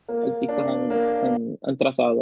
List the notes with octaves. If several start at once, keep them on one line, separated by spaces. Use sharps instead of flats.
A#3
D4
A#3